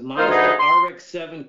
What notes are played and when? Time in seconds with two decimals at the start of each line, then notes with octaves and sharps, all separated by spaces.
0.17 A#3 D#4 F4 C5
0.29 D2 B3 D#4 G#4
0.58 C6